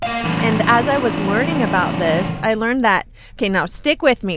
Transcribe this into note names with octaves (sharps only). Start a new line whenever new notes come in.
A#3 F5
C#3 E3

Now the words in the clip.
And as I was learning about this, I learned that okay, now stick with me.